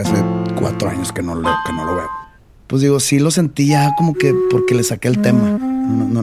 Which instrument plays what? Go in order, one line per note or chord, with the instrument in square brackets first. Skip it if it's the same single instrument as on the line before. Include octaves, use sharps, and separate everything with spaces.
[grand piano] A2 F3
A5 C6 D#6 G6 F#7
[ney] G#5
F#4
G#3
C4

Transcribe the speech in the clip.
hace cuatro años que no, que no lo veo. Pues digo, sí lo sentí ya como que porque le saqué el tema, no, no,